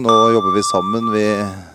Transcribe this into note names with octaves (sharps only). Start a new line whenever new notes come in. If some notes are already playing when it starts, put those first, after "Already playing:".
D6